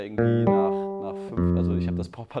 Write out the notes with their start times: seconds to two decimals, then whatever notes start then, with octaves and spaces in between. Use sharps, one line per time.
0.18 A#2
0.47 G3
1.37 F2